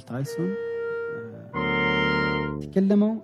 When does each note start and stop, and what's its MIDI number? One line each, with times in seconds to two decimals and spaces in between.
0.27 1.33 70
1.55 2.76 38
1.55 2.48 54
1.55 2.48 59
1.55 2.49 70
1.55 2.49 84